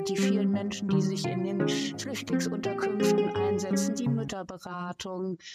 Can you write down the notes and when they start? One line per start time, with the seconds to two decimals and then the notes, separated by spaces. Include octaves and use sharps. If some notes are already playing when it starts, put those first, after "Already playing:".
Already playing: G4
0.18 G3 C4
0.54 G#2
0.89 D#3 G3
1.24 C3 F4
1.59 D#3 G#3 C#4
1.94 G#2
2.30 F3 C4
2.65 A#2 G4
2.83 G4
3.00 F3 G#3 C4 G#4
3.18 G#4
3.35 G2 G#4
3.71 G3 C#4
4.06 C#3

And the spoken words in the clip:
die vielen Menschen, die sich in den Flüchtlingsunterkünften einsetzen, die Mütterberatung.